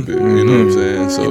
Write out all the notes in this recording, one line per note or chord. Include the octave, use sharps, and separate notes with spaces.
F#4
C#4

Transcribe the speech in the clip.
bit. You know what I'm saying? So Mm-hmm.